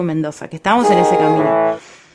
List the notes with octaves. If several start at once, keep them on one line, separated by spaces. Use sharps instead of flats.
D#2 D#3 G#4
A2 E3